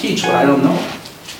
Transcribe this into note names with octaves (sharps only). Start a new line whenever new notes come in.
F3 F#5 G#5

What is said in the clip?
teach what I don't know.